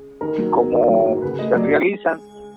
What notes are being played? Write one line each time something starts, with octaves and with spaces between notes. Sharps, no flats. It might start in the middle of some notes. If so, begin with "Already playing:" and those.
D#3 A#4
F#3
A#3
D#3
F#3
A#3
C#3 B4
A3 D#5
F#3 D5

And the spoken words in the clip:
que cómo se realizan.